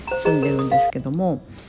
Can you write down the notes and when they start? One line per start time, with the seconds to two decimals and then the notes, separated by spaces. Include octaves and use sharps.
0.07 C5 A#5
0.25 G#4 D#5 A#5
0.43 A#4
0.59 D#6
0.71 F5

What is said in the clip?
住んでるんですけども、